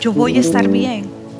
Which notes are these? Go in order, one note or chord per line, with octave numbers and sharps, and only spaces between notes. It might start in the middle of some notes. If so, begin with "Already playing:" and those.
D3
E2
B2
E3
G2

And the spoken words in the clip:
Yo voy a estar bien.